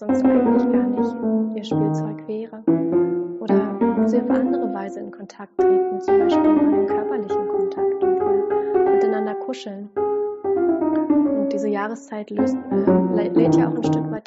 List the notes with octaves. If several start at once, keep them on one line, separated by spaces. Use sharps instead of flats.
C4
C4
B3
A#3
B3
B3
A#3
A3
D#3
E3
F3
G3
A#3
A3
B3
C4
F4
F#4
G4
F4
D#4
D#4
D4
G4
G#4
G#4
G4
G4
F#4
G#4
G4
G#4
F#4
G4
G#4
G4
F4
E4
D#4
D#4
D4
C#4
C4
G3
F#3
F3
E3
D#3
E3
D#3